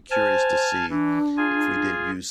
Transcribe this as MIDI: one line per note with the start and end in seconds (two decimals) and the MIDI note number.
0.11 0.69 72
0.11 0.86 80
0.11 0.86 81
0.11 0.86 89
0.90 1.19 52
0.90 1.90 62
1.37 2.11 65
1.37 2.11 68
1.37 2.11 80